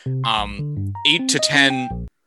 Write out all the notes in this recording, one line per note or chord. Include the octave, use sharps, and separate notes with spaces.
C3
C6
A#1
D3
G2
A#5
C4
D#5
C#4
G5
A#1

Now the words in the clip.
um, eight to ten